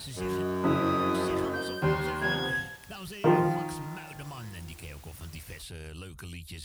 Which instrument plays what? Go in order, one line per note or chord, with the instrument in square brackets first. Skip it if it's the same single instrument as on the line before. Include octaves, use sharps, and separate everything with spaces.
[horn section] F#2 D#5
[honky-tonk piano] F2 C#3 E4 [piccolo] D#6
[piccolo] G6
[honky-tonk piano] D#2 G3 [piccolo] C6
[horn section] C3 F3 B3 [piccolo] G#6
[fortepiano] D#3 F3 F4